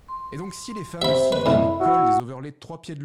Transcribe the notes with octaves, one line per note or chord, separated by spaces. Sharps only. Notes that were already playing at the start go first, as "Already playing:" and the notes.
C6
C3 C5 E5 B5
B4 D#5
C2 F2 E4 B5
E4 F#4 E6